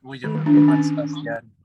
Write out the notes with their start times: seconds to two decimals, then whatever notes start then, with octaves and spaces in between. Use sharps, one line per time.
0.24 D#3
0.35 D#3
0.46 D4
0.57 D#3
0.68 C#4